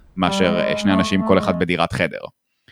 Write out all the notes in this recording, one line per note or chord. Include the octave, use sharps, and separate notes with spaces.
G3
G#3
A3
A3
G#3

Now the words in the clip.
מאשר שני אנשים כל אחד בדירת חדר.